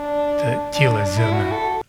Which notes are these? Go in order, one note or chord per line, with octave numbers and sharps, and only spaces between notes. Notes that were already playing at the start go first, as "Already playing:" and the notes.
Already playing: D4
D4
D4
D4
E4
F#4
A4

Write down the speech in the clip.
это тело зерна,